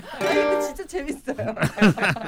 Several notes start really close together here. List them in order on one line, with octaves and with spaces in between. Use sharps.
G3 F#4 G4 A#3 D4